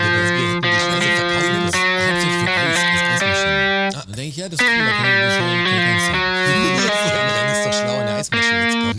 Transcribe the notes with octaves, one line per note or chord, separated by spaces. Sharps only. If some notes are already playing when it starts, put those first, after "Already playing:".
Already playing: F3
F3
F3
F#3
F3
F#3
F3
E3
F3
G3
B3
A#3
A3
G#3
G3
F3
F#3
F3
F#3
G3
G#3
A#3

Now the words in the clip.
wir, wir, wir hätten die Aber Scheiße die, verkaufen die können. hauptsächlich für Eis, als Eismaschine. Ah. Dann denke ich, ja, das ist cool, da kann, ich- kann ich gar nicht sagen. Ja, aber dann ist doch schlauer, eine Eismaschine zu kaufen.